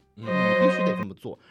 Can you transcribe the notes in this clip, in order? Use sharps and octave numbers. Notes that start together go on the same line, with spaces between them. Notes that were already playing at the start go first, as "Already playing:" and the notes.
F#3 C5 D#5